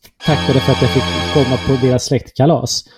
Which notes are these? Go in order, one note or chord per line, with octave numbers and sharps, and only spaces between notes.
F2 D#4 A4 G5 C#6 G#6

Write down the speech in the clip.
tackade för att jag fick komma på deras släktkalas.